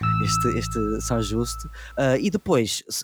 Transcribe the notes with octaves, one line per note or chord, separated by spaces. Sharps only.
A1 E6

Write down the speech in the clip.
este, este San Just. Uh, e depois,